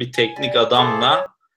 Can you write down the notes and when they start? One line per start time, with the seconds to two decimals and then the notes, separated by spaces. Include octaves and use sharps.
0.16 G#5
0.36 G3
0.75 A3 A#3 G#4 A4 C5 D6
1.10 C#5 A5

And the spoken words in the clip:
bir teknik adamla